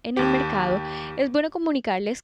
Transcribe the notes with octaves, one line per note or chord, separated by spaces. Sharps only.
D#2 G4